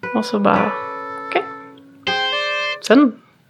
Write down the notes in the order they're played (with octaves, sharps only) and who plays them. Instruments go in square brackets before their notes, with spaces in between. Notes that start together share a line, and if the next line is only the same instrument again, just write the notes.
[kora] B4
[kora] C#4 B4 D5 [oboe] A4
[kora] G#4 [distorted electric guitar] C5 [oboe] G5
[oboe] D5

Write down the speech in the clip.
Och så bara, okej. Sen